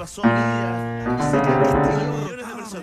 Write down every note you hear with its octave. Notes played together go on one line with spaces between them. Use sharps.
A#2
B2
D3
C#3
C3
C#3
D3
D3